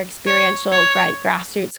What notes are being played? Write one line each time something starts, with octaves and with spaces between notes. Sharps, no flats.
C#5
C#5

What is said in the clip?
experiential grassroots